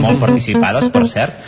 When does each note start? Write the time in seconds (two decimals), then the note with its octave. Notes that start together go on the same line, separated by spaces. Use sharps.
0.09 B3
0.28 B3
0.54 A#3
0.81 B3
0.95 B3
1.00 A#3